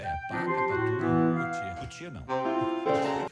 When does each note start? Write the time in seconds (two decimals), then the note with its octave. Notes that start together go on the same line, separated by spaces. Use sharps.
0.05 G5
0.32 E3 F3 C4 D4 D#4 F4
0.48 G4 C5 A5 C6
0.71 A2 F#4
0.99 E3 B3 E4
1.35 F5
2.29 C3 C4
2.44 E4 F4
2.85 C#3 C4 A4 D5
3.05 F#4 A5 A#5